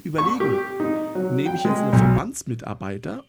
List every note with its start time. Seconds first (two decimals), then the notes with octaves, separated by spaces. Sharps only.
0.18 C#6
0.40 G4
0.80 D#4
1.15 F#3
1.46 G5
1.65 G#3
1.93 B1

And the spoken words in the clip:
Überlegung, nehme ich jetzt einen Verbandsmitarbeiter